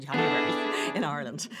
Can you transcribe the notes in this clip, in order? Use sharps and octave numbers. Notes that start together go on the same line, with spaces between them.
B3 D4 E4 G#4 A4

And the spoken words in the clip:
January in Ireland?